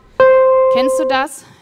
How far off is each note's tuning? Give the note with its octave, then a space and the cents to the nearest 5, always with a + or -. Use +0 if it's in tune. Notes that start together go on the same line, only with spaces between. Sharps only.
C5 +0 C6 +0